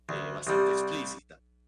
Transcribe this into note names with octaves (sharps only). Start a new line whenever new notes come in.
D2
C2 G3